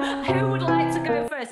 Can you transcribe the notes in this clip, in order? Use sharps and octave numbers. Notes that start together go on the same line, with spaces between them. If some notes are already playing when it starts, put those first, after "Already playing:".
Already playing: C#4
C3
E3 G#5
A#3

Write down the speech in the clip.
who would like to go first?